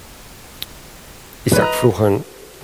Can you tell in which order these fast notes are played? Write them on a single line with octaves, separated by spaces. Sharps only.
B4 C#5 D#5 A#5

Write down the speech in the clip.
Isaac vroeg hen,